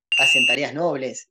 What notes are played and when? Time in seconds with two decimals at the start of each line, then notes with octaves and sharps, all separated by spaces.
0.12 F7
0.17 E7
0.23 F7